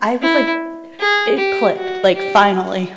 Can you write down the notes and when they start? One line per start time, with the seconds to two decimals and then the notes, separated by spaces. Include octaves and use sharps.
0.22 E4
1.00 G#4
1.38 G4
1.77 F#4
2.15 G4